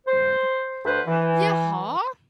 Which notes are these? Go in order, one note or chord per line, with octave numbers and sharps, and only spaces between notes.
C5
D2 B4 C5
E3